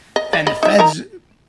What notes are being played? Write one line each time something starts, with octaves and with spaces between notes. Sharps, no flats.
D#5
D5
D#5 B5
D#4 E5
D#4 A#4 A#5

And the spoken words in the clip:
And the feds